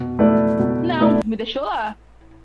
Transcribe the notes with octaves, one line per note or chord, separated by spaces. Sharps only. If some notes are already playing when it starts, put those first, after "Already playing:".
Already playing: B2
A3 E4 B4 D5
B2
A3 E4 B4 D5